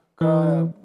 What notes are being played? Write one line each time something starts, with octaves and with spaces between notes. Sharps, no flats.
E3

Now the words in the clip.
का